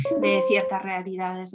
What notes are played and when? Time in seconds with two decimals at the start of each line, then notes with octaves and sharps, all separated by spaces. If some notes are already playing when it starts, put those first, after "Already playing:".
0.05 C#5
0.11 E4
0.17 D4
0.22 C5